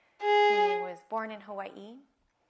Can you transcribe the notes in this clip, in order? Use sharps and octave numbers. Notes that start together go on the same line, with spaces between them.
G#4